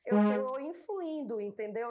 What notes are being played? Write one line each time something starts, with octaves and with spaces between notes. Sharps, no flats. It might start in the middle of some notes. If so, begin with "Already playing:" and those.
G#3